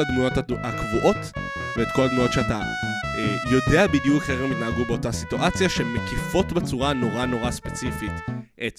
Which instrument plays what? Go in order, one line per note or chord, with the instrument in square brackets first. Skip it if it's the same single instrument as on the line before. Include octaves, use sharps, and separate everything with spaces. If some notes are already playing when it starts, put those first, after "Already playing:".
Already playing: [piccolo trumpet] F#5
[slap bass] E2
C#3 E3
[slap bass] G#1 [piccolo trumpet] E5
[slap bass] G#2 D#3
G#1
G#2 D#3
[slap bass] F#1 [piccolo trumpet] C#5
[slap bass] E2 B2
[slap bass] F#1 [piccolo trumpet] E5
[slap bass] E2 B2
A1
A2 G#3
[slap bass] A1 [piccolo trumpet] F#5
[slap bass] A2 G#3
[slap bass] C#2 [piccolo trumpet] E5
[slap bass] B2 A3 C#4
[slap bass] C#2 [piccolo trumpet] D#5
[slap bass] B2 A3 C#4
[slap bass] E2 [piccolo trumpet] C#5
[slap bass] D#3 F#3
E2
D#3 F#3
E2
C#3 E3 B3
[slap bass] E2 [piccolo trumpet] B4
[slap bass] C#3 E3 B3
F#2
D#3 F#3
F#2
D#3 F#3
D#2
C#3 F#3 A3
[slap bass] D#2 [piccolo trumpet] A4
[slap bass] C#3 F#3 A3
E1
D#2 C#3 G#3
[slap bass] E1 [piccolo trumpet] A4
[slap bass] D#2 C#3 G#3
E2
B2 A3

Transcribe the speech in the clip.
הדמויות הד- הקבועות, ואת כל הדמויות שאתה אה, יודע בדיוק איך הם התנהגו באותה סיטואציה, שמקיפות בצורה נורא נורא ספציפית את